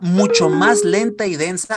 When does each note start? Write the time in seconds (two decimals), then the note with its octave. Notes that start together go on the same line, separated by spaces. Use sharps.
0.18 B4
0.30 A#4
0.41 F#4
0.53 D4
0.65 G#4